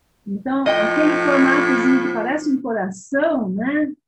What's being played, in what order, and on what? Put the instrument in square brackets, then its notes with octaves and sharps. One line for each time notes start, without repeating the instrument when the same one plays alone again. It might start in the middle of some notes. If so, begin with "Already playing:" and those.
[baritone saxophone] A2 [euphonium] F3 [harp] D#5 G5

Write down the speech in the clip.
Então, aquele formatozinho que parece um coração, né?